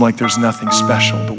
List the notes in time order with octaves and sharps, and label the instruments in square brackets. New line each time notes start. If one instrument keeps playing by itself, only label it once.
[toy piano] F#5 D6 E6
[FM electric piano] A2 A4 D#5 [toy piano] D#6